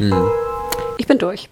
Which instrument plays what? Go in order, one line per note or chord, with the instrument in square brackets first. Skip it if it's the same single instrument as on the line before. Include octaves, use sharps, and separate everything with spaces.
[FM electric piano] A#4 B4 G#5 C6 E6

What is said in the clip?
Hm. Ich bin durch.